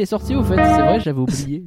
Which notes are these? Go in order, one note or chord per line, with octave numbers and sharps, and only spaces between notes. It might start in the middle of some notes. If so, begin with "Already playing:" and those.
D2 G2
D#4 F5